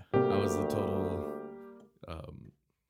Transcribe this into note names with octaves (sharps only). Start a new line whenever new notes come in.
D2 A2 C3 G3 A#3 G4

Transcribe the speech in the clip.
i was the total um,